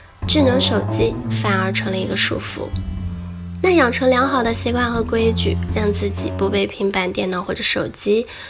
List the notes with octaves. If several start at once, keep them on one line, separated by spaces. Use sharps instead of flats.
F#2
F2
F#2
G2
F#2
G2
G#2
A2
A#2
B2
A2
G#2
G2
F#2
E2
F2
F#2
F#2
E2
E2
F2
F2
F#2